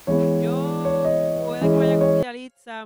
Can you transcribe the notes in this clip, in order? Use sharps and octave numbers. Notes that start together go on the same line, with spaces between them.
E3 G#3 B3 C#5
C#5
D#5
E3 G#3 C#4 D#5
D#5
C#5